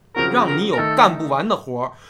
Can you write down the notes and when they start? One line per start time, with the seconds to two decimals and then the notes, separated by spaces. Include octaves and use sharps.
0.16 C#3 F3 C4 F#4 A#4
0.47 A#4
0.73 A#4
0.77 D#3 A3 D#4 A4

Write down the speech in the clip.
让你有干不完的活儿，